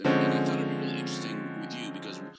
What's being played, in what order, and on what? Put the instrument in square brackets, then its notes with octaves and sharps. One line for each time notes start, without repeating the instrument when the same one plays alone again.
[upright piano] D3 F3 G#3 C4 C#4